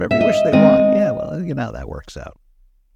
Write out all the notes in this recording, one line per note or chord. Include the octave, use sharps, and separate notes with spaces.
E5
D#5
D#3 G#3 C4 D#5